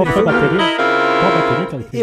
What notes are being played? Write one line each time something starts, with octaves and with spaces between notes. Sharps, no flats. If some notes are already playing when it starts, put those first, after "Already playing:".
E3 B3
D2 E3 A3 F4 G4 F5
E4 A#4 D#5
C#3 C4 E4 F4 A#4